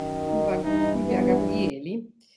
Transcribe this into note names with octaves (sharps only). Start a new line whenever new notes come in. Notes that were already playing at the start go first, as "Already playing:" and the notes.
Already playing: F#2 D#3
D#4
G2 E3 D#4
B3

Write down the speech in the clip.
Fulvia, Fulvia Gabrieli,